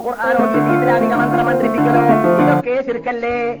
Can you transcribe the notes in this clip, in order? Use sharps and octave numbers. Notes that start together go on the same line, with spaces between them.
C4
A3
D3
F4
C4
A3
D3
F4
C4
A3
D3
F4
A3
F3
D3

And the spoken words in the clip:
ഖുർആൻ ഓതിയിട്ട് ഇസ്ലാമിക മന്ത്രം മന്ത്രിപ്പിക്കലോ? ഇതൊക്കെ ശിർക്കല്ലേ